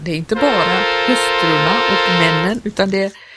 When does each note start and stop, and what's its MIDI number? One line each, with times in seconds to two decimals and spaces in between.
0.36 2.48 65
0.36 2.48 69
0.36 2.48 70
0.36 2.48 72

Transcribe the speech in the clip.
Det är inte bara hustrurna och männen utan det är